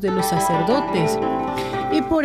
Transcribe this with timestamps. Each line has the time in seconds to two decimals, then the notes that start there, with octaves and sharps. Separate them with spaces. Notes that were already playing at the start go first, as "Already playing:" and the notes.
0.08 A4
0.19 G3 G4
0.36 G3 E4
0.53 G3 D4
0.70 E3 D4
0.88 G3
0.96 A3
1.05 C3
1.22 E3 C4
1.39 A3
1.47 D4
1.56 C3
1.73 C3 G4
1.91 C3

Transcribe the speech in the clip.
de los sacerdotes y por